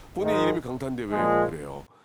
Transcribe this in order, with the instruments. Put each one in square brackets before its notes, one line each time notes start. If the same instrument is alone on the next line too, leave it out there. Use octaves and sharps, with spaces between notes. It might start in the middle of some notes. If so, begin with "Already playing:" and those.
[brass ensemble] G#2 D#3 G#3 D#4
A#2 F3 G#3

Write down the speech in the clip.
본인 이름이 강타인데 왜 그래요?